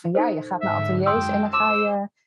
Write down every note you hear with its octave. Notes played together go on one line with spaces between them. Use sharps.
D#4 A4 C5
G#2 D3 E5
F#2 G#3 G5 A5 C6 D#6 E6
C5 A5 C6 D6 E6